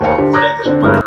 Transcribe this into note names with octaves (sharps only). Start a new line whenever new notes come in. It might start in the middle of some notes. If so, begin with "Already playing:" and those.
D#2 C5 C#5 F5 C#7
D3 G4 C5
A#5 D6 F#6 G#6 A#6
D3 C4 D4
G1 G2 G#3 E4 A#4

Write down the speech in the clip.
por conferencias como era en